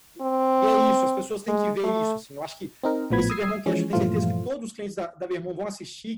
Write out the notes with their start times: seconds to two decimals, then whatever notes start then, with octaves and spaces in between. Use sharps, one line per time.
0.21 C4
1.48 G#3
1.83 A3
2.84 C4 D#4 A#4
3.10 A#1 A2 F3 B3 B5 G#6
3.30 D#6 E6 G#6 C7
3.66 E3 F3 G#3 C#4
3.93 G2 A#2 E3 F3 A3 F4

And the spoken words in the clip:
E é isso, as pessoas têm que ver isso. Assim. Eu acho que esse Vermont Cash, eu tenho certeza que todos os clientes da, da Vermont vão assistir.